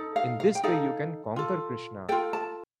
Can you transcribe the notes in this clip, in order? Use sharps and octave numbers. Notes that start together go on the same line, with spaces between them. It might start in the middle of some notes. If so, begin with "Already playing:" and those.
Already playing: D#4 A4
F5
F5
G5
D#4 A4 F5
F4 A4
F4 A4 G5
A5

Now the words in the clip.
In this way, you can conquer Krishna.